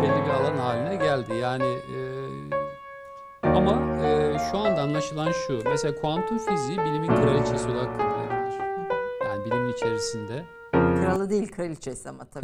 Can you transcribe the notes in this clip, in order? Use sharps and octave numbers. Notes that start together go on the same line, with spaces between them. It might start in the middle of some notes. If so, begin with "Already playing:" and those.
Already playing: G#2 E3 A3 C4
C#5
C5
B4
D5
C#5
C5
C#5
C#5
D#2 D#3 F#3 A#3 D5
F#5
F5
E5
C#5
C5
B4
A#4
A4
G#4
A4
B1 A#2 F#3 A3 D4
G#4
G4
G4
B4
C5
B4
A#4
F2 C#3 F3 A#4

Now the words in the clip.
Belli bir alan haline geldi. Yani e, ama e, şu anda anlaşılan şu. Mesela kuantum fiziği bilimin kraliçesi olarak kabul edilir. Yani bilimin içerisinde Kralı değil kraliçesi ama tabii.